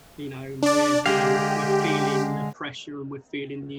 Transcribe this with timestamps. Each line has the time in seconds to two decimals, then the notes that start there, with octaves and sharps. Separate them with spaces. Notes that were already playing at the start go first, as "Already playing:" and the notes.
0.63 D4 D5
1.06 D3 G#3 G4 F5